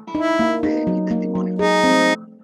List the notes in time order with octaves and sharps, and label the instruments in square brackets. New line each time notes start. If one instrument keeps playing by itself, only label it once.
[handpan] D#4 [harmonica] E4
[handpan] A#3
D#4
F#3
A#3
F#3
[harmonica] D#4 [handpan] G#4
[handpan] C4